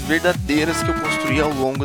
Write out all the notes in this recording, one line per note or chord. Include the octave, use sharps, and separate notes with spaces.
E4
D#4 C#5
F#3 A3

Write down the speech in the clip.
verdadeiras que eu construí ao longo